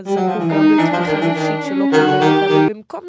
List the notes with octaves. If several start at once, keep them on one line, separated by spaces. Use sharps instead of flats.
G3
F#3
F3
E3
D#3 D#4
E3 D4
F3
D#3
E3
D#3
C#4
D#3 F#4
D3
D#3 G4
D#3